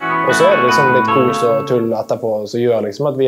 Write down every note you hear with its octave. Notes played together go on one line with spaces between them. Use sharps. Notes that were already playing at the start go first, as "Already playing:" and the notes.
Already playing: E3 C#4 F#4
B3
A3 F#4
E4
A3 C#4 F#4
A2 F#4 B4
A2
C#3 A4 C#5
C#3